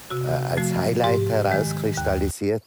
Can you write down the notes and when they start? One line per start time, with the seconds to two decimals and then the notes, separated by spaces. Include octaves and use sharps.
0.10 C3 F#4
0.57 F3 A3 F#4
1.04 G#2 G4
1.51 D#3 G#3
1.97 D#2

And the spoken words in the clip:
als Highlight herauskristallisiert.